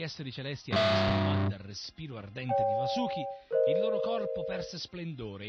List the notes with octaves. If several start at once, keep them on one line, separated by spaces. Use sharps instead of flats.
G2 E5
C#5 G5
A#4 C5 D#5